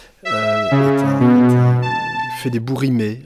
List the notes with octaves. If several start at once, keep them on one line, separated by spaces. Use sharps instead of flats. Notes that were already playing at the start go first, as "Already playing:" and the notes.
E5
C#3
B2
A5